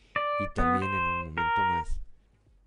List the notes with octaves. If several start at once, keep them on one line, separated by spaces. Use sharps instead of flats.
D5
B3
C5
A#4